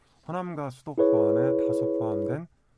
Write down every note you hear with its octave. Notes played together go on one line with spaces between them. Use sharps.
E4 G#4 B4 C#5